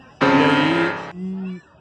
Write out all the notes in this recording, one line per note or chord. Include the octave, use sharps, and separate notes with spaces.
G#1 F2 C#3 C5